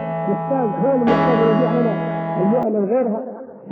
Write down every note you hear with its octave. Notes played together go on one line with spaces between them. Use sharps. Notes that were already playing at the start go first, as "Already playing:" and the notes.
Already playing: E3 A3
E3 G#3 C#4 E4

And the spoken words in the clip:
يحتاج هو اللي يحتاج يبيع لنا. المؤن وغيرها